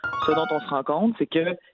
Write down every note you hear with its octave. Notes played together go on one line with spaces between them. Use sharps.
F6
C#6
D#6
F#5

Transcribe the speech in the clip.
ce dont on se rend compte, c'est que